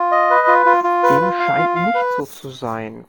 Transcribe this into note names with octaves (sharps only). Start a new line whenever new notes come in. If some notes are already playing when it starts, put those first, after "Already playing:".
Already playing: F4
D#5
B4
F4
F4
F4
B4
F4
F5
F4
F5
B4